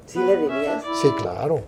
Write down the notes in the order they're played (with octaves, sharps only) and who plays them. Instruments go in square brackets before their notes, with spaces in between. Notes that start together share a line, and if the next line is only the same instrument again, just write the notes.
[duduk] B3 [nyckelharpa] B4
[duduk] B3
[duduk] C#4 [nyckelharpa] E5
[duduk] D4
[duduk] E4 [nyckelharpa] D5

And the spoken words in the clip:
¿Sí le dirías? Sí, claro.